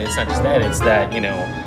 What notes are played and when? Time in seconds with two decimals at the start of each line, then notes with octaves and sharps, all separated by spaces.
0.05 A#5 B5 F6 G#6
0.27 D3 B3 C4 D4
0.62 E2 C#4 B4 F#6
0.80 F4 G#4 A4 C5
1.12 B1 G#5